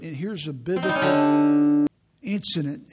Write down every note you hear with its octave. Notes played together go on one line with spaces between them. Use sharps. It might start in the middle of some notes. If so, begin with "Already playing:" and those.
C4
D#4
G3
C#4
D3